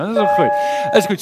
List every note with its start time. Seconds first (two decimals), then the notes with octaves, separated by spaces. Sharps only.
0.16 D5 G#5